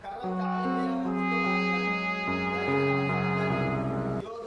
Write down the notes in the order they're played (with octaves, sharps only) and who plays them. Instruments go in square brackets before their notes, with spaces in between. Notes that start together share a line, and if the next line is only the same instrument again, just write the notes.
[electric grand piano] F#3 [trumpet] F#4
[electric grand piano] C4
[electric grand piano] F#3 [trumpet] G#4
[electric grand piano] F#3
G#3
F#2
C#3
F#2
C2
G#3